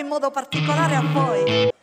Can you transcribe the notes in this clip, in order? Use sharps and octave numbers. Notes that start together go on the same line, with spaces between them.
D3 D#3
C#4
C#4
E4 B4
A2 E3 A4 A5